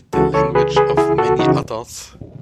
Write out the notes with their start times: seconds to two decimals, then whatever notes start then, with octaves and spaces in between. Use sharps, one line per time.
0.13 C#2 C#3 E3 F#4 A4
0.34 A4 C#5
0.55 G#4 B4
0.77 G#4 B4
0.97 E4 G#4
1.18 F#4 A4
1.39 C#3 E3 D#4 F#4